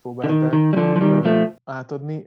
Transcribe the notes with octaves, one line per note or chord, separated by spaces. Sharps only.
D3
D#3
D#3
G3
D3 F3
F3
D#3 G3
F3 A3